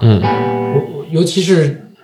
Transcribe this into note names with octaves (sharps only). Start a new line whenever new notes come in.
A#2 G3 B3 G4 G#5 B5